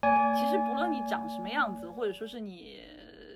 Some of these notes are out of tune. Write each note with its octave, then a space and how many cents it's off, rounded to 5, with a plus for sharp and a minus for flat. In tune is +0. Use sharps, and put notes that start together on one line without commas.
A#3 -45 D5 -35 G#5 +0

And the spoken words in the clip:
其实不论你长什么样子，或者说是你